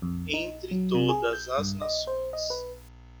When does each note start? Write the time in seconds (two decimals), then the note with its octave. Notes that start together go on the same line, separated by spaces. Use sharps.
0.02 F2
0.34 D#4
0.71 F#3
0.94 C3
1.09 G#4
1.33 G6
1.58 G2
1.82 D#5
2.07 C5
2.33 D#5
2.50 B4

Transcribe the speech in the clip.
entre todas as nações.